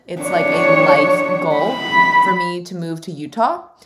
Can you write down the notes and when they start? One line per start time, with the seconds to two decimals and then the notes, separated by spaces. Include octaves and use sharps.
0.22 D4 C#5
1.56 B5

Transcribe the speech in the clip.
It's like a life goal for me to move to Utah